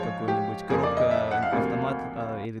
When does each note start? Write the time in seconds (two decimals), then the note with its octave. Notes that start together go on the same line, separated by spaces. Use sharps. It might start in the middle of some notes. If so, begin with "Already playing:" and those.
Already playing: G#2 F3 G#3 C#5
0.28 G4
0.69 F2 C#3 F3 A#3 G#4
0.83 D5
0.97 D#5
1.11 E5
1.31 F#5
1.43 F5
1.52 D2 C3 F3 A#3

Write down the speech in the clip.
какой-нибудь, коробка, автомат а, или